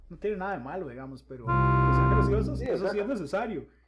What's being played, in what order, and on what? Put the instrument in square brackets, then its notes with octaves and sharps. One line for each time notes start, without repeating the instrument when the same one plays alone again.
[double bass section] C2 [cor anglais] F4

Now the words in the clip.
No tiene nada de malo, digamos, pero que sean graciosas, eso sí es necesario.